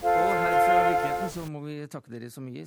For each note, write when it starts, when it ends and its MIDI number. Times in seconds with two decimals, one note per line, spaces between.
0.01 1.25 65
0.01 1.25 69
0.01 1.25 72
0.01 1.25 77